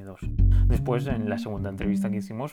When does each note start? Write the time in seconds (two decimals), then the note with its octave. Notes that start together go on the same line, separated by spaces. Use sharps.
0.22 D1
0.39 F#1
0.74 C#3
1.10 A#3
1.57 F#2
1.82 G3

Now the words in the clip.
2. Después, en la segunda entrevista que hicimos,